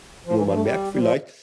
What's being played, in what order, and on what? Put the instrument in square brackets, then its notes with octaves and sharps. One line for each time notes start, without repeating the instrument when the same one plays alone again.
[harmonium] F3
E3
F3
A3
G3
G3
F3